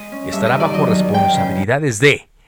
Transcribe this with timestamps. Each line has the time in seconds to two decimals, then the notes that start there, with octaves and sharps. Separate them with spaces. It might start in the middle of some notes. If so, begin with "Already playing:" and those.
Already playing: G#3 D#5
0.12 C#4
0.32 G2 E5
0.46 D#5
0.53 D#3
0.60 D5
0.73 F#3 D#5
0.94 E2
1.13 E2 G5
1.34 C#3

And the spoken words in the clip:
estará bajo responsabilidades de